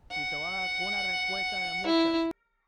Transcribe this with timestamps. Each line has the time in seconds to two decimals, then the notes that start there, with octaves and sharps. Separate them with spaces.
0.11 F#5
1.87 E4